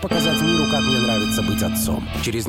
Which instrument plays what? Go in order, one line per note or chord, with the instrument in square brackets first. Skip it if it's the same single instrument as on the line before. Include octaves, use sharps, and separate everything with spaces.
[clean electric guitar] A2 A3 C4 [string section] D#6 G6